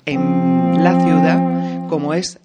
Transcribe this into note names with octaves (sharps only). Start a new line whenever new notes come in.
F3 C4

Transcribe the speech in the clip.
en la ciudad como es